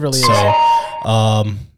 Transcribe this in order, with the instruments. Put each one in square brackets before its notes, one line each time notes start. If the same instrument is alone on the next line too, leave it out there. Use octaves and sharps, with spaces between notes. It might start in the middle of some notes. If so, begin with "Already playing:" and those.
[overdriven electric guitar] C6
D5
G#5
D#5
A#5